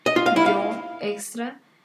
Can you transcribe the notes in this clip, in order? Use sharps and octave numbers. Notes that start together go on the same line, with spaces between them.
D#5
F4
F5
E4
F5